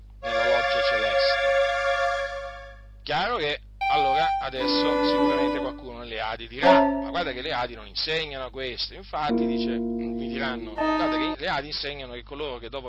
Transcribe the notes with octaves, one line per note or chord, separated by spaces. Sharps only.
C#5 F5 D6 G#6 A6
G5
D4 B4
C#4 C5 C#5 E5 A5 A#5
A#3 E4 F4
D#4 A5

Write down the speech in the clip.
nella loggia celeste. Chiaro che allora adesso sicuramente qualcuno nelle Adi dirà, ma guarda che le Adi non insegnano questo, infatti dice, mi diranno, guarda che le Adi insegnano che coloro che dopo